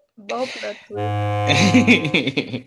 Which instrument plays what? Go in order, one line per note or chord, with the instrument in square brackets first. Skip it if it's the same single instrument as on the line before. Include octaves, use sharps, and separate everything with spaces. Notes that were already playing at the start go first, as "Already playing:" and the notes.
[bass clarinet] G#2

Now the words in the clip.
Bon plot